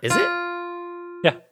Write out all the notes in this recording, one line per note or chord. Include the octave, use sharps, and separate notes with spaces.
F4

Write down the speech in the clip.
Is it? Yeah.